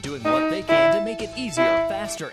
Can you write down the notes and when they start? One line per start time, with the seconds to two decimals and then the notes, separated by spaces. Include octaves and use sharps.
0.25 D#4
0.69 E4
1.57 E4